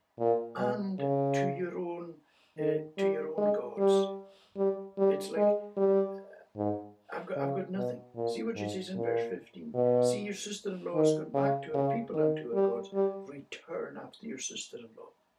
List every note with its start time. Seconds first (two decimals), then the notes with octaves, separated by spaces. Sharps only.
0.19 A#2
0.58 B2
0.99 C#3
2.58 D#3
2.98 G3
3.38 G#3
3.78 G3
4.57 G3
4.98 G3
5.36 G#3
5.77 G3
6.57 G#2
7.36 C#3
7.76 B2
8.15 A#2
8.56 G#2
8.96 A#2
9.75 B2
10.94 D#3
11.34 C#3
11.74 C#3
12.14 D#3
12.54 G3
12.94 G3